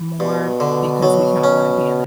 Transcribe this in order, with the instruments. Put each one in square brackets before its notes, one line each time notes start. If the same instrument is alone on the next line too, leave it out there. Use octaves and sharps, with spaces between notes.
[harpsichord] G2 [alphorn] B2
[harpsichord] D3
F#3
C#4